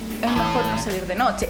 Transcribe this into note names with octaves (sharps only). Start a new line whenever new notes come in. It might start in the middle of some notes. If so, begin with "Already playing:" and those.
Already playing: A3
G#2
A2 E3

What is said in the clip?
es mejor no salir de noche.